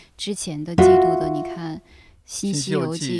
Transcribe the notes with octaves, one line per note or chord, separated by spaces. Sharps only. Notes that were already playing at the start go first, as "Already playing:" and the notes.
F4 F#4 E5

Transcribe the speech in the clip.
之前的季度的，你看《新西西游记